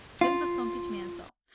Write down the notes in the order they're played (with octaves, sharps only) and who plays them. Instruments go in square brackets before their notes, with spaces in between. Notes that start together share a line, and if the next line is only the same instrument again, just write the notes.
[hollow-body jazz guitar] F4